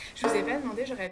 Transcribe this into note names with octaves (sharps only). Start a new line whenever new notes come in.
D3 F#3 A#3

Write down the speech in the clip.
Je vous ai pas demandé, j'aurais